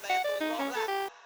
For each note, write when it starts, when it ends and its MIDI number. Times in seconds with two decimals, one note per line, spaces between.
0.09 0.22 78
0.24 0.38 74
0.40 0.54 63
0.59 0.69 61
0.75 0.87 69
0.88 1.06 67